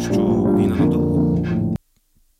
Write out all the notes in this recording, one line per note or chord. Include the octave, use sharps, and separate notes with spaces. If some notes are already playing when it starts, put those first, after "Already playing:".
Already playing: A#1
A2 G3 D4 F4
A#1
A2 G3 D4 F4
F2
D3 F3 A#3
F2
D3 F3 A#3
A#1
A2 F3